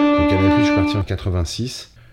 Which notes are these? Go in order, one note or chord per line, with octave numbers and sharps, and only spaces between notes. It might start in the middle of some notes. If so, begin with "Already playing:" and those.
Already playing: D4
D4